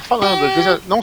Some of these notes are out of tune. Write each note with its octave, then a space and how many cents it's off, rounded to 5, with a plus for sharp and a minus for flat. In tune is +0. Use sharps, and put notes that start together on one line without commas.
G4 -40